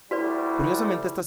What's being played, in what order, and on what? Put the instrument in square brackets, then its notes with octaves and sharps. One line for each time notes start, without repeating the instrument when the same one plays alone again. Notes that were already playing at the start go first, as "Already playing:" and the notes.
[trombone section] D2 G3 [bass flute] E4 [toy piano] F#4 B4 D5